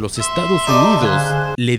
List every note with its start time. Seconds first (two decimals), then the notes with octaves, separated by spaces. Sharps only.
0.17 E5 C6
0.67 D#4 G4 D5 D#5 A5 A#5
1.01 D3 G#4 C5 F5 F#6 G#6